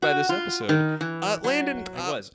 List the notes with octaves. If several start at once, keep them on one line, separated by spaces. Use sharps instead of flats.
F#4
F4
D#3
E3
F#3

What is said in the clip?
by this episode uh Landon It was.